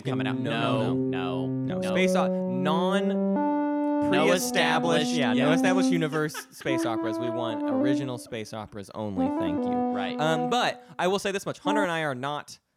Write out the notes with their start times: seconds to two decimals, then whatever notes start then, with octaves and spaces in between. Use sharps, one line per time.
0.04 C3
0.46 D3
0.56 D3
0.66 C3
0.77 B2
0.87 C3
1.70 F#3
2.94 G3
3.36 D4
4.19 C4
4.40 B3
4.50 B3
5.43 C4
6.67 E4
6.94 E4
7.50 D4
7.61 D4
7.72 C4
7.81 D4
9.16 C4
9.26 D4
9.37 E4
9.47 D4
9.58 B3
11.65 D4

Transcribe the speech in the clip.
game coming out. game? No, No, no, No, no. space o- non No pre-established. established- yeah, no yeah. established universe space operas. We want original space operas only. Thank you. Right. Um, but I will say this much: Hunter and I are not